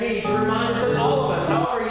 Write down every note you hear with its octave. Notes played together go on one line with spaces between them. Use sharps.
E2 B2 G#3 G#4
F#1 E2 D3 A4
G#4
A4
D3 F#3 E4